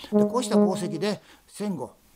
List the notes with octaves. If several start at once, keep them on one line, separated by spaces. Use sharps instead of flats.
G#3
G#3